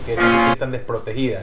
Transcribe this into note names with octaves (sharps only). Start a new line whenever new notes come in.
A#2 F3 A#3 C#4 F4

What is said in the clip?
que no se sientan desprotegidas.